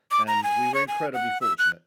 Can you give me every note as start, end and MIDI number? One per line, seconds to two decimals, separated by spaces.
0.11 0.22 86
0.27 0.43 82
0.43 0.74 80
0.74 0.84 73
0.88 1.06 80
1.14 1.38 78
1.42 1.53 88
1.59 1.68 90